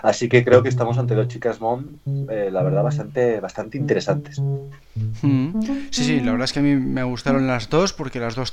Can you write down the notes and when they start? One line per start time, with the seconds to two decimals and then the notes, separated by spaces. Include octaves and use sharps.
0.32 B2
0.51 A2
0.71 B2
0.90 B2
2.06 C#3
2.60 C#3
2.64 D3
3.80 D3
4.09 D3
4.37 C#3
4.96 A2
5.24 B2
5.54 A3
5.68 C#4
5.97 B3
7.28 B3